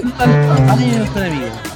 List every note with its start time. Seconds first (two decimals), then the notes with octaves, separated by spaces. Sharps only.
0.25 D3
0.53 C3